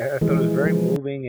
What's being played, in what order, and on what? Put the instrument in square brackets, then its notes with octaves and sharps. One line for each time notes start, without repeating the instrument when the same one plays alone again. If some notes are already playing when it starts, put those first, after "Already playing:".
[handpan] E3 [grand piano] G#3
[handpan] F3
E3
[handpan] F3 [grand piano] G#3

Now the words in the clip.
I thought it was very moving,